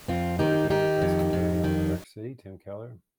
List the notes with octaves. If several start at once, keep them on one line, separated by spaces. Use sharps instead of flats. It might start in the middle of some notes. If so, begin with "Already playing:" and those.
F2 C4 F4
D#3 D#4 G4
D#3 D#4 G4
F2
F2
D#3